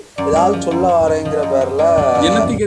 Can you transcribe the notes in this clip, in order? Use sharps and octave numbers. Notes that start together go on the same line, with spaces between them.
F#2 D5
G#3
F3
F#2
F#2
G#3
F3 D#5
F#2
F#2
G#3 D5
F3
F#2
F2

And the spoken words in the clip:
ஏதாவது சொல்ல வரேங்கிற பேர்ல என்னத்துக்கு